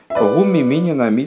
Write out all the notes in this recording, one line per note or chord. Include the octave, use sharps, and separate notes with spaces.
E5
B4 D5